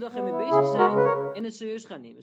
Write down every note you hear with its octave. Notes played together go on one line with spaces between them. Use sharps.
B3
E4
C#3 G#4
G#3
F#4 A#4
C#3
B4
A#4 C#5
C#3